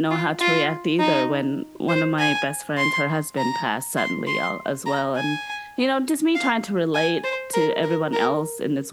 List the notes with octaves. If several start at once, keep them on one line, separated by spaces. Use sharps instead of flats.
F4
F4
D#4
C5
G#5
C6
A#5
C6
C6
A#5
G#5
F5
G#5
C5
A#4
A#4
A#4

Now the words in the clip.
know how to react either when one of my best friends, her husband passed suddenly as well. And, you know, just me trying to relate to everyone else in this